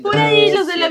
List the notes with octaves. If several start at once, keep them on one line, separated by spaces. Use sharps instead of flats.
D3